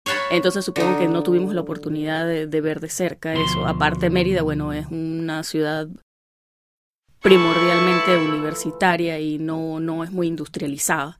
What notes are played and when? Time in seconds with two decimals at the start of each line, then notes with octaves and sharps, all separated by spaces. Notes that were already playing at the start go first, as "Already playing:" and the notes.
0.06 C#5 F5 F#5 A5 B5
0.76 D3 D#4
3.33 D2 B2 F3 F#4 C6
7.25 E3 A3 E4 F4 A4 A5 C#6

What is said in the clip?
Entonces supongo que no tuvimos la oportunidad de, de ver de cerca eso. Aparte Mérida, bueno, es una ciudad primordialmente universitaria y no, no es muy industrializada.